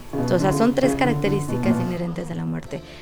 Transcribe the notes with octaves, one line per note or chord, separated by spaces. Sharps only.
C#3
B2
D3
C#3
C#3
D3
D3
B2
A#2
B2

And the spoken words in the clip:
O sea, son tres características inherentes de la muerte.